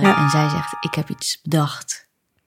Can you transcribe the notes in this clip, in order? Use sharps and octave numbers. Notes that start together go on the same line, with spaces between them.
G#5 A#5 D6 D#6 F6 A6